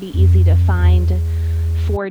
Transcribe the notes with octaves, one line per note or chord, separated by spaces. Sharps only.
F2
E2